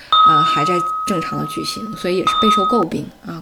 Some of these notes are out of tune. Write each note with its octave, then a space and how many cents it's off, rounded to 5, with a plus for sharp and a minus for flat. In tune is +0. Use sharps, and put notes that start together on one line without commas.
D#6 +35
D#6 +25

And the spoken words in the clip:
啊还在正常的举行，所以也是备受诟病啊。